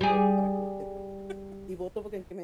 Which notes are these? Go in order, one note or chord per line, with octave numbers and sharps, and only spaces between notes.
G3 G#4